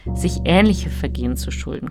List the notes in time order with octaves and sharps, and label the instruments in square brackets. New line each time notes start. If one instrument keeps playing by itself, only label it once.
[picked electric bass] C#2 A#2 F#3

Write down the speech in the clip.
sich ähnliche Vergehen zu Schulden